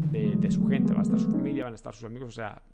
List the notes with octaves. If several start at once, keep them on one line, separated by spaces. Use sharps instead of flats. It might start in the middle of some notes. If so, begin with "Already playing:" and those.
Already playing: D3 E3
A3
F#3 G#3
G3 A3
B3
G#3 A#3
A3 B3
C#4 D#4